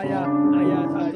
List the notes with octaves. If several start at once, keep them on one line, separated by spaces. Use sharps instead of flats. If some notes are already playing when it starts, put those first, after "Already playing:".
C#3
D4
C#3
E3
D4